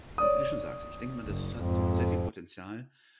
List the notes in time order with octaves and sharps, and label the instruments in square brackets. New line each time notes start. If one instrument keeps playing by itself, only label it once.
[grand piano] C#5 D5 D#6
[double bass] F#1
F2 G#2